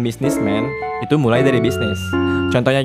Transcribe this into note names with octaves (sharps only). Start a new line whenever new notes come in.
C#4 D#4 E4 A4 C5 E5
A4 C6
F#5
C3 E3 F#4 A4 E5 C#6
F#2 F6
C#4 F4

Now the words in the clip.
businessman itu mulai dari bisnis. Contohnya